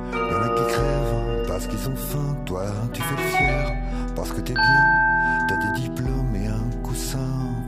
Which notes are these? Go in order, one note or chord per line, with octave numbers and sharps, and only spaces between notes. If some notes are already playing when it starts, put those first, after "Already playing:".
A#2 A#4 D#6 F7
E3
F#4
F#5
D5
A5 G6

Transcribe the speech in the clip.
y en a qui crèvent parce qu'ils ont faim. Toi, tu fais le fier parce que t'es bien. T'as des diplômes et un coussin.